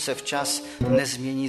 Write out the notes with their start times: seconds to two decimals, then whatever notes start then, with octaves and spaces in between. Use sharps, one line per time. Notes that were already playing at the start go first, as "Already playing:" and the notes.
0.14 G#4
0.33 D4
0.81 B2 D#3 B3 C4